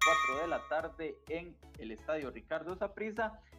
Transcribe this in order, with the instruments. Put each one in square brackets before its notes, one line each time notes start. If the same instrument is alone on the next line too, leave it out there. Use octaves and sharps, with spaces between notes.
[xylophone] C#6 D#6 A#6 C7 D7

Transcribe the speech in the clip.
4 de la tarde en el Estadio Ricardo Saprisa.